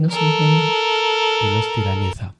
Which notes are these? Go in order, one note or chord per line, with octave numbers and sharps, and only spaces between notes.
A4 A#4